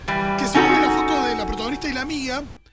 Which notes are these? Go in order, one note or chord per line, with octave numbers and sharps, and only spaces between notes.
E3 G3
C#4 D#4 F#4 A4